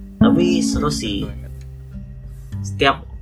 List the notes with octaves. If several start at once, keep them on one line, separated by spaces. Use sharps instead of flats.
A3 C#4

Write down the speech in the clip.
tapi seru sih. Setiap